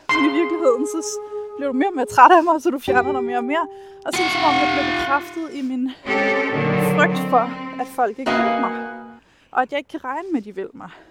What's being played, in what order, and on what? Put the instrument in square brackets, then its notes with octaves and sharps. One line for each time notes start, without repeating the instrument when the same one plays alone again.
[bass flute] G#4 [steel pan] C6
[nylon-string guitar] G4
[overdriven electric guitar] F4 F#5
[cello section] G#3 C4 C#4 G4 A4
A#2 D3 D#3 F#3
C4
[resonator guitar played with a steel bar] A#3 F#4 B4 D#5 F5 G#5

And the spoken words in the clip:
Men i virkeligheden, så bliver du mere og mere træt af mig, så du fjerner dig mere og mere. Og så er det som om, jeg bliver bekræftet i min frygt for, at folk ikke vil mig. Og at jeg ikke kan regne med, at de vil mig.